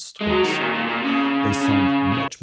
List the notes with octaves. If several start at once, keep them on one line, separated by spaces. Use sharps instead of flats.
G#3
F#3
D#3
A#2
A#2
A#2
C#3
C#3
C#3